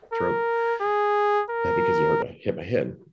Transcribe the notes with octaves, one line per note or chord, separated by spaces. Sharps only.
A#4
G#4
A#4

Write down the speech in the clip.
throat. That because he heard I hit my head.